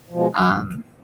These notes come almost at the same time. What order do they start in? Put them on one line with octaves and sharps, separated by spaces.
F3 B2 G#3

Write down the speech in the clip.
Um,